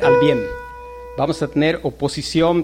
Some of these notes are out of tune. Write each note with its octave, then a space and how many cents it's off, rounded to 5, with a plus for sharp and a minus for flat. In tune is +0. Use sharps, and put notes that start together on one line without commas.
B4 -20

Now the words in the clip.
al bien. Vamos a tener oposición